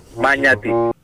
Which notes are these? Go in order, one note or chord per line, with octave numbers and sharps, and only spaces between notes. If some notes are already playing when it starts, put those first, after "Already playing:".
A#2
A#2
G#2
A#2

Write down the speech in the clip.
μανιάτη.